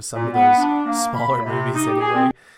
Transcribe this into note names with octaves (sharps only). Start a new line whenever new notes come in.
A#2
B3
D4
A#3
B5
C3
D#4
G4
G#4
C4